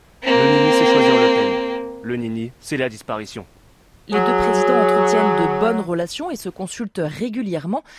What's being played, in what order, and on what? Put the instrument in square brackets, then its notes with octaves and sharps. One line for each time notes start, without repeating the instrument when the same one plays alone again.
[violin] A#3 C4
[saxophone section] F#3 [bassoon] G#4